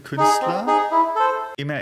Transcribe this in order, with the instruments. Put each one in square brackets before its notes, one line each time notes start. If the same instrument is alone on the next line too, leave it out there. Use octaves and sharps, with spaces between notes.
[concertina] D#4 G#4
C4
D#4 G#4
E4
A4 C5